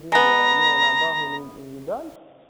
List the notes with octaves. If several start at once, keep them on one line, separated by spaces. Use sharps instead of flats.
G#3 B3 A#5